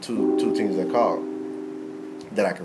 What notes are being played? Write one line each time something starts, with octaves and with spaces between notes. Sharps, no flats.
C4 D#4 F#4 G4